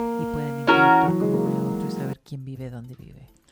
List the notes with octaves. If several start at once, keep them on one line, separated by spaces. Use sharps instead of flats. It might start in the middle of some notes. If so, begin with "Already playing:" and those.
Already playing: A#3
E3 C#4 F#4 A#4
F#3
G#3
A#3
G#3